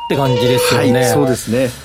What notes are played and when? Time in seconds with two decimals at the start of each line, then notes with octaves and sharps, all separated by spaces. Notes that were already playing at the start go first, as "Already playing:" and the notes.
Already playing: A#5
0.14 C#5
0.25 B4
0.36 A#4
0.46 B4
0.86 G5
1.21 E5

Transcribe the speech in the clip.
って感じですよね。はい、そうですね。